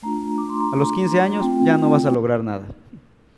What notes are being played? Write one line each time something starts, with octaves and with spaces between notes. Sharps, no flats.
A3 D4 F4 A#5
D6
C6
A#5
A3 C4 F4 G5